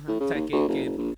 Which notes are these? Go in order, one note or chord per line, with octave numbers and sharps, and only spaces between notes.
A2
C#3
D#2
D2
F#1
F#1
A#1